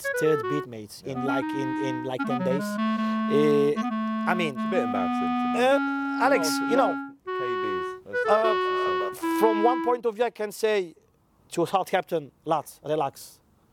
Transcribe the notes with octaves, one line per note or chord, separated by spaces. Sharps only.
C#5
B4
A4
F#4
B3
C#4
D#4
C#4
A3
B3
F#3
F#3
G#3
A3
A3
A3
B3
A3
A3
B3
B3
C#4
F#4
B4
A4
F#4
E4